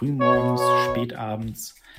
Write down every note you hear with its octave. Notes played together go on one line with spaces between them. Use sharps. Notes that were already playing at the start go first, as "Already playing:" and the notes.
B2 C#5
C#5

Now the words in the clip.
frühmorgens, spätabends,